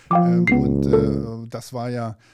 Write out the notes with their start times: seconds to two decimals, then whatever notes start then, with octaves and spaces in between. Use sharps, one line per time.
0.11 F3 F5 G5 D6
0.47 C#2 B3 C7
0.93 A4